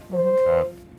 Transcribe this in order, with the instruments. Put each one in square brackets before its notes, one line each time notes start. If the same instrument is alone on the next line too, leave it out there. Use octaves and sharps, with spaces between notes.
[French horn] C5